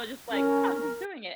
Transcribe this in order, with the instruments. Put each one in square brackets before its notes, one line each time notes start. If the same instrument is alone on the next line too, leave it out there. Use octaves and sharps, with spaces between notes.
[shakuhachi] C#4 [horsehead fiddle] A#4